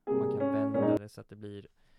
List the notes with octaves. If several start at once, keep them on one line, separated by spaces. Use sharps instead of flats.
C3 G3 A#3 G#4
C#4
A#2 G#3 C#4
D#4